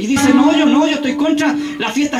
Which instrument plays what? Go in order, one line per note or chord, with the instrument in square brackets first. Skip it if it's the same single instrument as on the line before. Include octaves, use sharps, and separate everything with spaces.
[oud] C#4 D4